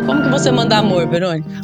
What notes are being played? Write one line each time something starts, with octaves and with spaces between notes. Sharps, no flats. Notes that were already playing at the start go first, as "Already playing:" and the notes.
Already playing: D3 G3 A#3 E4 G6
E4 F6
D3
G3
A#3
F3
F3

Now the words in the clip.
Como que você manda amor, Verônica?